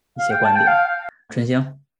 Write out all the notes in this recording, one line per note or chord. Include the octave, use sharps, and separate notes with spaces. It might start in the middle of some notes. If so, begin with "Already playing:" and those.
F5
G5
A5
G5
F5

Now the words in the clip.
一些观点，春兴，